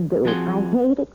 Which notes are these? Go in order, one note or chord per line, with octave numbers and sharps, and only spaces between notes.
F3 C4 F#4 G#4 C6